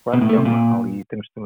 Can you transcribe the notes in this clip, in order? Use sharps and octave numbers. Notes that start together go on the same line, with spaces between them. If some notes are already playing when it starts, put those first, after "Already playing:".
B2
A2
A3
C3
A#2